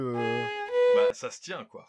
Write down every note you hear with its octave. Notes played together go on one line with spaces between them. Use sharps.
G#4
B4